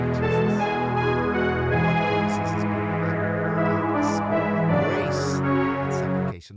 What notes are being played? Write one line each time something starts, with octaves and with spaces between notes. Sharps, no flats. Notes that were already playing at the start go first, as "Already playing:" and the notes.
Already playing: E2 B2 G#3
A4 A5
G#4 G#5
G#4 G#5
F#4 F#5
G#2 E3 G#3 G#4 G#5
E4 E5
D4 D5
E4 E5
F#2 C#3 F#3 D4 D5
C#4 C#5